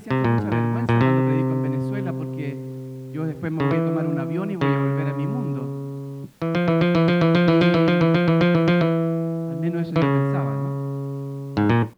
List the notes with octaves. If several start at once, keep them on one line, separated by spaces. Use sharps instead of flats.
C3
A#2
G#2
A#2
A#2
C3
C#3
E3
C#3
E3
F3
E3
F3
E3
F3
E3
F3
E3
F3
E3
F3
E3
F3
E3
F3
E3
F3
E3
E3
C#3
G#2
A#2